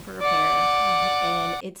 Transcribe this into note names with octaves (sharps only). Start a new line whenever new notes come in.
D5 F#5